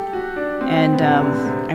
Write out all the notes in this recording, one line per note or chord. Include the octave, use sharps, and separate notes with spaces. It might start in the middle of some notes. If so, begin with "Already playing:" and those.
Already playing: G4 A4
F#4
D4
C4
C4
B3
C3
D3
D3
C3
C3